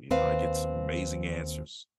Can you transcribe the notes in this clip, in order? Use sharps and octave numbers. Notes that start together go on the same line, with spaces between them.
D#2 C4 B4 F5